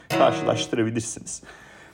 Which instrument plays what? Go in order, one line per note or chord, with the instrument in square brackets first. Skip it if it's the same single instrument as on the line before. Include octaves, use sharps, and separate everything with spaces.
[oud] D#3 F#3 E4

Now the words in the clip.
Karşılaştırabilirsiniz.